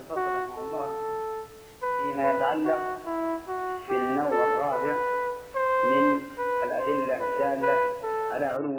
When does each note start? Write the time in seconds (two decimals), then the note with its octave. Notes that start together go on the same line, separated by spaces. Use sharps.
0.16 F#4
0.58 A4
1.82 B4
2.24 B4
2.65 F#4
3.06 E4
3.48 F#4
3.89 G4
4.31 A4
4.72 B4
5.55 C5
6.38 B4
6.79 C5
7.20 B4
7.62 B4
8.03 A4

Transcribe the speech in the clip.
الفصل رحمه الله فيما يتعلق بالنوع الرابع من الأدلة الدالة على علو